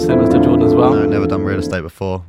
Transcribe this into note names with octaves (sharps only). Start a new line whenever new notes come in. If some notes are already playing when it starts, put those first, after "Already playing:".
Already playing: E2 D3 F3 F4 A4
C4 E4
E2 D3 F3 D4 F4
F4 A4